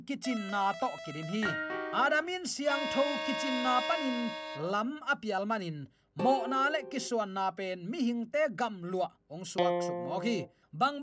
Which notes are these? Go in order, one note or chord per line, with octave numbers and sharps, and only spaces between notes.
E5
D#4 F6 A#6
F#4 G4
D#4 C#5
F#4 G4 C5 A5
F3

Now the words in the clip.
kitchen na to kirim hi. Adamin siang tho kitchen na panin, lam apial manin mo na le kisuan na pen mi hingte gam lua, ong suak suk mo khi bang